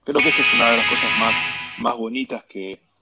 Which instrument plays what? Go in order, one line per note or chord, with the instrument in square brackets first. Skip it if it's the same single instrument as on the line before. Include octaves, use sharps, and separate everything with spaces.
[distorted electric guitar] B3 G#4